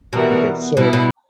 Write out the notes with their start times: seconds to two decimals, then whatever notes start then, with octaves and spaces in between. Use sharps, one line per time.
0.13 B2 E3 G3 B3 F#4 A#4
0.77 B2 G3 B3 E4
0.93 B2